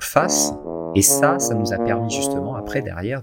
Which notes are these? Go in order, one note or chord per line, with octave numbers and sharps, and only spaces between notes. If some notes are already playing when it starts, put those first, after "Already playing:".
D2
E2
C#3
A#2
A#2
C#3
G#2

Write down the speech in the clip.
fasse. Et ça, ça nous a permis justement après derrière